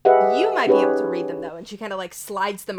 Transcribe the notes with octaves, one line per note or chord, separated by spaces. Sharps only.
G4 G#4 B4 D#5 E5 F#5
C#4 D#4 G4 G#4 B4 C#5